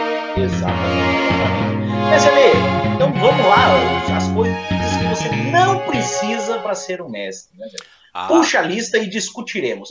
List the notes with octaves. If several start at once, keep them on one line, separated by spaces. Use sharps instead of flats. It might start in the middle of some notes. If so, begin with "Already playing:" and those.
Already playing: A#3 D#4 A#4 D#5
F#2
F2 G#2
F2 G#2 A#3 C#4 F4 A#4 D#5
F2 G#2
G#2
F#2 A#2
G#2 B2
F4 G#4 C#5 F5
F#2 A#2
C#3
G#2 B2
D#3 F#3
C#3 F3 F4 G#4 C#5 F#5
D#3
C#3 F3
F2 G#2
F#2
F2
F#2
D#4 A#4 D#5 G#5
F#2
F2
F#2
F2 G#2
D#3
A#2 C#3
G#4 C#5 F#5
B2